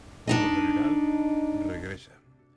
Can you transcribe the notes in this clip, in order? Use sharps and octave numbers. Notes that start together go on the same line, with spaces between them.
D4 D#4 D#5